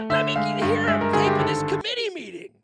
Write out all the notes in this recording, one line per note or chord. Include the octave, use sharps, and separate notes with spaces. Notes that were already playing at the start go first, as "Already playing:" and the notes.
Already playing: A3
D3 E5
G#3 F5
G2
G#3 E5
A#4
D3 G#4
G4
G#1 A4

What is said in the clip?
Let me hear a tape of this committee meeting.